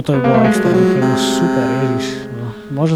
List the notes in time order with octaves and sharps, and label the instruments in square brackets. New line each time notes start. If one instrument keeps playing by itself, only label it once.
[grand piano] B3
A#3
A3
G#3
[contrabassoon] F#3
F3
F#3
C3